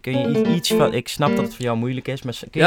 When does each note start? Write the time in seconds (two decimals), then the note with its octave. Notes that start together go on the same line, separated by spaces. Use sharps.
0.13 C#4
0.24 A#3
0.34 A3
0.45 G3 A#3
0.70 F3 A3
1.26 G3 A#3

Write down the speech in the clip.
Kun je iets van, ik snap dat het voor jou moeilijk is, maar kun je